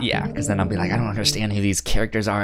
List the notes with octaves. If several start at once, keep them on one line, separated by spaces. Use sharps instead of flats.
G2 D3 G#3
A#3
D4
G2 D3 C4
G#3
F3
G2 D3
D3